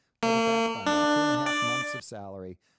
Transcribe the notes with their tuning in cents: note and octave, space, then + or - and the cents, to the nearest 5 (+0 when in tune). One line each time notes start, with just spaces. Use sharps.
A#3 -40
D4 +15
D5 +5